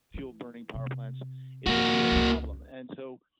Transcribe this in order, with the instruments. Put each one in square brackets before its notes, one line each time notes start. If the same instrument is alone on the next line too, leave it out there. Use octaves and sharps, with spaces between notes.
[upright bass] E3
C3
[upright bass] F3 [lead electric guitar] A#3 F#4
[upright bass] C#2 F#2